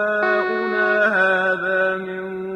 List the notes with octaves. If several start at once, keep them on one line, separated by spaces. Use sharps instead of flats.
F#4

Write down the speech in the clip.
هذا من